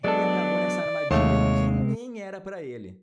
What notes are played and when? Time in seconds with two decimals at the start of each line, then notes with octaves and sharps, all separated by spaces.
0.04 F#3 G#3 B3 D4 A4 D5
1.11 D#2 C3 G#3 A3 C#5